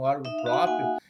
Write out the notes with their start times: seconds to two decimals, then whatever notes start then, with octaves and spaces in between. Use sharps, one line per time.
0.25 D#4 E5
0.39 F5
0.46 F#4
0.53 F#5
0.67 A#3 G#5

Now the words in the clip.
órgão próprio,